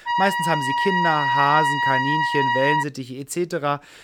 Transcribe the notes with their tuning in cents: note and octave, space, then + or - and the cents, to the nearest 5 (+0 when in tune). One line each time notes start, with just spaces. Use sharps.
A#5 +45